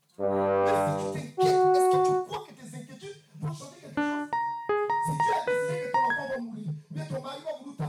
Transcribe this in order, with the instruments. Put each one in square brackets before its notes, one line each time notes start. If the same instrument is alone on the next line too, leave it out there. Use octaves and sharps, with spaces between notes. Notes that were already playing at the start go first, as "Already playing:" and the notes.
[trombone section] G2
F#4
[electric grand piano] D4
A#5
G#4
A#5
A#5
B4
A#5
G#6